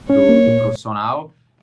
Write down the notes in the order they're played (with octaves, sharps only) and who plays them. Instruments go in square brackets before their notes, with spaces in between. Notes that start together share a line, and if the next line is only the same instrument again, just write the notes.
[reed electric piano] C#4 [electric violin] C#5
[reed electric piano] A#3
A#2